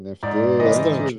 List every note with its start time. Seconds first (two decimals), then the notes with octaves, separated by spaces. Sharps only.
0.23 G#2 D5
0.60 E3 D#5